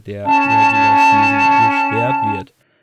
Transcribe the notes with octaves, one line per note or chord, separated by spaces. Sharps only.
C#4 A5